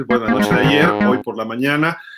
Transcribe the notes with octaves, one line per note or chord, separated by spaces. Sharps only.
A#3
G#2 A#3
G#3
F3
D#3
F3
G#3